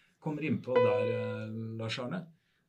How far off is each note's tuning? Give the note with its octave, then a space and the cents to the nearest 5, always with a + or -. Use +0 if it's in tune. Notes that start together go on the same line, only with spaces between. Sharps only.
B4 +15